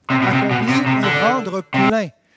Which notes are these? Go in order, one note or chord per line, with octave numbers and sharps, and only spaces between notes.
C3
B2
C3
B2
C3
C3
D3
C3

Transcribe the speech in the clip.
accomplir ou rendre plein.